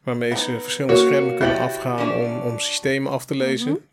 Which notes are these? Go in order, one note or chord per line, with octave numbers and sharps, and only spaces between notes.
B3 D#4
A#3 F#4 C#5
E4 G4 D#5 G6 A6 F#7
C#4 D4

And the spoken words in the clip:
Waarmee ze verschillende schermen kunnen afgaan om, om systemen af te lezen.